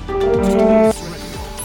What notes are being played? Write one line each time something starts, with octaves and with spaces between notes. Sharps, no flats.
G4
A#3
G3
A3
A3